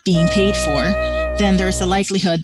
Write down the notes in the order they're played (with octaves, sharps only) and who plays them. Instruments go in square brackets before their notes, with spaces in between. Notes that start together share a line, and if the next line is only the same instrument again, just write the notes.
[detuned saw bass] B1 [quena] D#5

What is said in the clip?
being paid for, then there's a likelihood